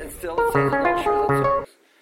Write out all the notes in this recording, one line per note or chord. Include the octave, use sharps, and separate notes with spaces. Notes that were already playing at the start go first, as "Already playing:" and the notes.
A#4
C#3
C#4
F4
G#4
C#3
C#5